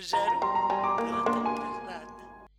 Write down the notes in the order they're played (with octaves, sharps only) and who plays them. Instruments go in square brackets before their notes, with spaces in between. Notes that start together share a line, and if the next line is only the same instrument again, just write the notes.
[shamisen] F3 [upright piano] A#5
[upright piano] A#5
[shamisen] G3 [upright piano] C6
[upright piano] A#5
[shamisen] G3 [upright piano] G#5
[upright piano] D6
[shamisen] A#3
[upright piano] D6
[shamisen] A#3 D4 [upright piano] C6
[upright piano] G#5